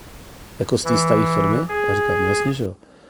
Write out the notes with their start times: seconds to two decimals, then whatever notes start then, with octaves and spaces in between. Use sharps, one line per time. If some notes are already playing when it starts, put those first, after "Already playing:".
0.85 E3
1.69 G#4